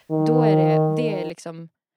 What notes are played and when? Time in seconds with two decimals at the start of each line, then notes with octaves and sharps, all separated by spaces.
0.11 D#3